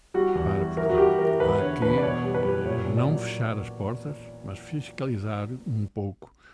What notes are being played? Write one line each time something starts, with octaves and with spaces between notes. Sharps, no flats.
G3 F#4
E2
G3
E3 A#4
F#4
G3 G4
E3 A#4
E2 B4
D3 C#5
E2 B4
D5
B2 C#5
G3
B4
G3
A#2 C#5
A#2
D5
F#3